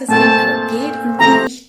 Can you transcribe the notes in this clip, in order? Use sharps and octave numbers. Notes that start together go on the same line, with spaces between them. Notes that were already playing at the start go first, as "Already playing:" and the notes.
A#2 A3 C4 A5
C3 F3 A3 C4 A#5